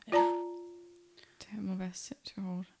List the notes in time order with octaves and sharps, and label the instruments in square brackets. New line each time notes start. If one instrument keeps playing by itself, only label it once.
[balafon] F4 D5 A5 A#5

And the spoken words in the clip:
Ja. Det må være sindssygt hårdt.